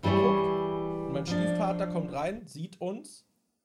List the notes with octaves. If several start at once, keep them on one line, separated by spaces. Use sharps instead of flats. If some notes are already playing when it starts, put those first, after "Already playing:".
E3 G3 E4 G#4 C#5
F3 D4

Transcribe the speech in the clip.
geguckt. Und mein Stiefvater kommt rein, sieht uns,